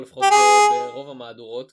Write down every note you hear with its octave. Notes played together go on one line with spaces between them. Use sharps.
G4
G#4